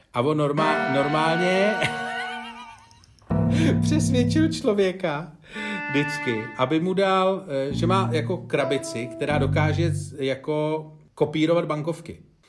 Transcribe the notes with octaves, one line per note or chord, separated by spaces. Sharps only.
G3 A3 A#3 F#5
C2 G#2 E3 A#3
D4
A#1
E4
G1